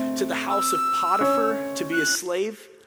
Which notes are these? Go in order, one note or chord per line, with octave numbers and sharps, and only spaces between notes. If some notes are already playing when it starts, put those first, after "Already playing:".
Already playing: A3 C4
E6
C#4 C#5
F#6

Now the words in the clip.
to the house of Potiphar to be a slave,